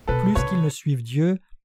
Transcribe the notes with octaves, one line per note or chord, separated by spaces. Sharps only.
B2 A4 B4
C#3 B4 C#5